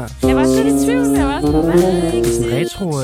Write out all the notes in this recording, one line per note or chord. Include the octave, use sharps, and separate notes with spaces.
C3
C#3
D3
D#3
E3
F3
F#3
F3
E3
A#2